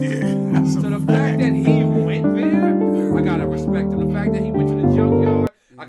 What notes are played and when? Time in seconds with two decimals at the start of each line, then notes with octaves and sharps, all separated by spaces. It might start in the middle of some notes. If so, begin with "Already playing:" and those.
Already playing: D3 C4 D4
0.22 G3
0.52 F2 D#3
0.81 F2
1.09 D#3 A3
1.38 F2
1.67 D#3 A3
1.96 A3
2.24 G3 D4
2.43 D#4
2.53 G3
2.63 F4
2.81 D4 A4
3.10 D#2
3.40 D#2
3.68 G3
3.96 D#2
4.26 A3
4.54 D3 G4
4.83 G1 F4
4.98 A4
5.12 D3 A#4
5.26 A4